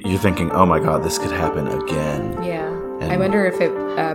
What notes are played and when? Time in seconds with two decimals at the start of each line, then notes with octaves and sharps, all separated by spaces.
0.04 A#3
0.26 D4
0.50 A4
0.73 G3
0.96 A#3
1.20 D4
1.43 A4
1.67 G3
1.89 C4
2.13 F4
2.37 A4
2.59 G3
2.83 C4
3.07 F4
3.29 A4
3.53 G3
3.76 D4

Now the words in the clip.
you're thinking oh my god this could happen again. Yeah. I wonder if it uh,